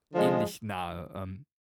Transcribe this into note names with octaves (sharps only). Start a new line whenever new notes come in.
D3 F3 G#3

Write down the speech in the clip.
ähnlich nahe. Ähm,